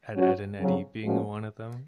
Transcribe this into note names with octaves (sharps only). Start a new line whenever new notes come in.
F#3 C#4 F#4
F2 C#3 F#3 C#4
A#2 F3 G#3 C#4 F#4